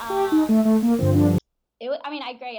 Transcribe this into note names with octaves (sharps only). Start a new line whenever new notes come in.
G4
D#4
A3
A3
A#3
G2 D3 F3 C4
D4